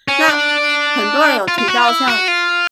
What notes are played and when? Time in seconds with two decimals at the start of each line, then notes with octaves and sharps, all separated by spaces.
0.08 C#4
0.28 D4
1.48 F4
1.58 F4
1.68 F#4
1.78 F4
1.88 E4
2.07 F#4
2.28 F4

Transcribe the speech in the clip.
那很多人有提到像